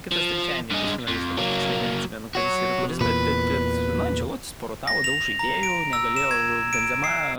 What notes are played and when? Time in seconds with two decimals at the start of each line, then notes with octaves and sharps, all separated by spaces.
0.11 F3
0.70 G2 G#3
1.07 F2
1.37 F#3 A#3
2.35 F#4 C#5
3.01 E2 A#2 B4
4.87 A#6
5.04 F7
5.39 A#5
5.63 D7
5.93 E6
6.16 E7
6.31 G#6
6.73 D7
7.04 C7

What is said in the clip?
kitas trečiadienį pusfinalis, dabar tiksliai neatsimenu, kuris yra kuris, mm. bet, bet, bet, nu, Ančelotis porotavo daug žaidėjų, negalėjo Benzema